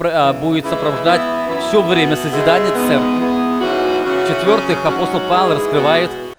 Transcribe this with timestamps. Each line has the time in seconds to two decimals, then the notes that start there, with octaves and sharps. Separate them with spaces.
0.19 F#2 C#3 E3
0.62 C#3 E3 G#3 E4
1.04 E3 B3 E4
1.47 F#2 E3 B3 E4
1.90 B2 B3 F#4
2.32 C#3 G#3 E4 G#4
2.75 G#2 G#3 B3
3.18 E2 E3 B3 G#4
3.60 G#2 E3 C#4 F#4
4.03 C#3 E3 C#4 F#4
4.45 C#3 F#3 C#4
4.88 G#2 F#3 C#4 F#4
5.32 G#2 E3 G#3 E4 G#4
5.74 B2 B3 F#4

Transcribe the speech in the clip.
а, будет сопровождать все время созидания церкви. В-четвертых, апостол Павел раскрывает